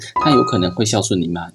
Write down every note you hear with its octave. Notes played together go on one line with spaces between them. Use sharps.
B5
D#6
F#5
D#6